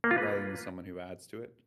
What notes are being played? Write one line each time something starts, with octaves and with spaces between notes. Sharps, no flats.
A#3
F4
B4